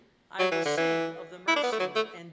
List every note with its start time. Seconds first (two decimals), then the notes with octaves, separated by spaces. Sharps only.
0.39 F#3
0.51 E3
0.65 D3
0.77 E3
1.48 E4
1.56 D4
1.63 B3
1.72 A3
1.80 F#3
1.95 A3